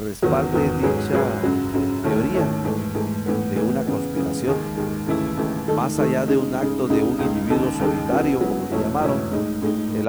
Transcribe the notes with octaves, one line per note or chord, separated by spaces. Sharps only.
E2 D#3 F#3 B3
E2 D#3 F#3 B3
G#2 F#3 C#4 G#4 B4
G#2 F#3 C#4 G#4 B4
F#2 C#3 F#3
F#2 C#3 F#3
D#2 D#3 A3 C#4 E4
D#2 D#3 A3 C#4 E4
G#2 E3 A3
G#2 E3 A3
A2 E3 B3
A2 E3 B3
C#3 E3 B3
C#3 E3 B3
D#2 D#3 G#3
D#2 D#3 G#3
D#2 C#3 E3 A3 E4
D#2 C#3 E3 A3 E4
D#3 A3 D#4 A4
D#3 A3 D#4 A4
C#3 G#3 D#4
C#3 G#3 D#4
C#2 C#3 G#3 D#4
C#2 C#3 G#3 D#4
D#2 C#3 G#3 D#4 A4
D#2 C#3 G#3 D#4 A4
C#3 F#3 B3 E4
C#3 F#3 B3 E4
E2 B2 A3 C#4 E4
E2 B2 A3 C#4 E4
A2 G#3 D#4
A2 G#3 D#4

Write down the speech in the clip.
respalde dicha teoría de una conspiración. Más allá de un acto de un individuo solitario, como le llamaron, el